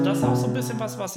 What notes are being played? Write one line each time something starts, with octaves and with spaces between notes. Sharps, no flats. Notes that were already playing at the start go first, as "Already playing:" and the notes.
Already playing: C#3 E3
B2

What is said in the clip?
das ist auch so ein bisschen was, was